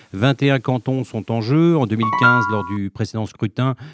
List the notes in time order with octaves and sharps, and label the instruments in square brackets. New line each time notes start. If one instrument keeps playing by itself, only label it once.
[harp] C#6
B5
F6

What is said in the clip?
21 cantons sont en jeu. En 2015, lors du précédent scrutin,